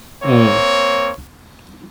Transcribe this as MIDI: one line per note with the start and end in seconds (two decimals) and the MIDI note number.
0.22 1.11 58
0.22 1.11 60
0.22 1.11 73